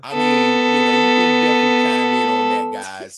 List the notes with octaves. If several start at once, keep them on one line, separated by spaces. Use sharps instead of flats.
B3 A4